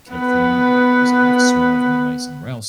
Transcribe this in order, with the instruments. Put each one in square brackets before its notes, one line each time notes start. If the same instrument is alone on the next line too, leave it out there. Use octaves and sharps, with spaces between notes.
[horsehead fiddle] B3 B4